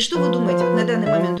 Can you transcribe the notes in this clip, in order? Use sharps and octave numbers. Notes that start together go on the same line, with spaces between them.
F3 B4
C5
B4
D3 E5
E3
F3